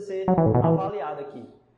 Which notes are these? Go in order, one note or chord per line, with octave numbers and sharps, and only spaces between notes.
F#3
E3
A2
B2
E3